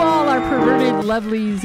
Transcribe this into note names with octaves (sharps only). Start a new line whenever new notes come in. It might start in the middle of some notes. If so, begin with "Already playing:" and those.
Already playing: A2 E3
D#3 G3 D#4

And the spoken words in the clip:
all, our perverted lovelies,